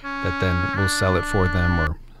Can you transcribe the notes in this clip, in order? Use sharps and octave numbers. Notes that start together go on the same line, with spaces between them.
C#4
D4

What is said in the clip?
that then will sell it for them or